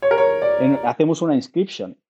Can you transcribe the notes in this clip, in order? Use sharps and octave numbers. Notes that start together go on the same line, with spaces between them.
C#5
A#4
C#5
D5